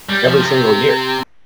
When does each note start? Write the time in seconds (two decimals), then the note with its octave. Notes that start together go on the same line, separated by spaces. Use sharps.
0.09 G3
0.25 F3
0.40 C3